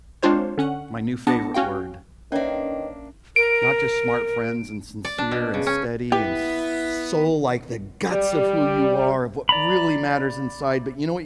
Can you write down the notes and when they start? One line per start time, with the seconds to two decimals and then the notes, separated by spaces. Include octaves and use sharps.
0.23 G#3 C4 D4 F4 C5 C#5
0.57 D3 C#4 F#5
1.27 B3 D4 A5 A#6 C#7
1.54 C#4 F#4 F5 G5
2.32 D#3 A#3 C#4 D4 B4 C#5 D#5 E5
3.36 A#4 D7
5.05 D5
5.18 D4
5.31 B2
5.54 C#3
5.67 C#4
6.12 B3 E4 G4
8.11 G3
9.49 D5 A#5 B5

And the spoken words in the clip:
my new favorite word not just smart friends and sincere and steady and soul like the guts of who you are, of what really matters inside. But you know what